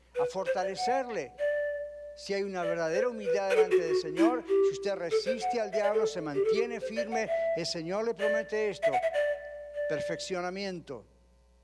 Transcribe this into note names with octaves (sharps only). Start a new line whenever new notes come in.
B4
C5
D5
F#5
D5
D5
C5
B4
B4
A4
F#4
F#4
E4
G4
A4
C5
F#5
E5
D5
A4
G4
A4
G4
C5
D5
F#5
E5
D5
E5
F#5
E5
D5
D5